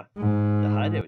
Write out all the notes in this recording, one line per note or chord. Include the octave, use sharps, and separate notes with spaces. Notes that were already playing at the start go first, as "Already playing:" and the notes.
G#2